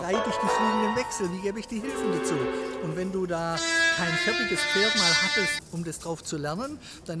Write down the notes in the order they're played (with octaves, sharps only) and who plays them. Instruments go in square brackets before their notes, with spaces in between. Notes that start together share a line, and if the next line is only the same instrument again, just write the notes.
[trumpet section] A4 B4 [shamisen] C#5 D5 E5 [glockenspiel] C#6
[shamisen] G3 B3 G4 [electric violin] A#5
[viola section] C4 F#4 G4 A4 B4 C#5
[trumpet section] E4
F4
D4
D4
D4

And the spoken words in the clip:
Wie reite ich die fliegenden Wechsel? Wie gebe ich die Hilfen dazu? Und wenn du da kein fertiges Pferd mal hattest, um das drauf zu lernen, dann